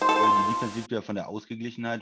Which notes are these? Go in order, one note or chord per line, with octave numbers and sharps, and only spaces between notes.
C5
A4
C5
F4